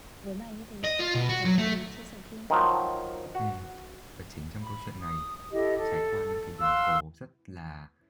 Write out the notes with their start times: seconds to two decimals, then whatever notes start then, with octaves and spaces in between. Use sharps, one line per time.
0.85 D#5
1.00 F4
1.15 B2
1.29 F#4
1.45 F#3
1.58 A3
2.50 D#3 F3 F#3
3.35 F#4
4.61 B5
5.02 D#6
5.51 E4 G4 A4 D#5
5.76 A4
6.61 F5 C6 E6 F#6